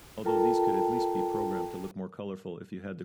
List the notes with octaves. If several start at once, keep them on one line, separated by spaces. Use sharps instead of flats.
F4 A4 A#4 G5 A5 A#5